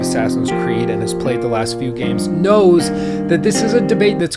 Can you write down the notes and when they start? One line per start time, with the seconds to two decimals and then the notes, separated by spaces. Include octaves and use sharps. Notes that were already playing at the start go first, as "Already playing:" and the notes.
Already playing: C3 F3 C4 D#4 G4
0.48 F3 A#3 G4
1.25 A#2 A#3 F4
2.02 G2 F3 D#4
2.78 G2 D#3 A#3
3.55 D#3 G3 C4